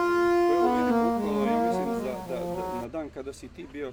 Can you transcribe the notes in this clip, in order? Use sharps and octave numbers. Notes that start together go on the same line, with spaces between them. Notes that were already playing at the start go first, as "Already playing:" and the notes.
Already playing: F4
B3
A#3
G#3
A#3
F#3
A#3
G#3
F#3
F3
F#3